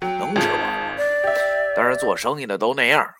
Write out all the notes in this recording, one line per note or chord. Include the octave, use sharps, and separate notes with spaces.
F#3 G5
G#1 F4 G#4 A5
D5
G4 E5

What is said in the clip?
能吃完吗？但是做生意的都那样，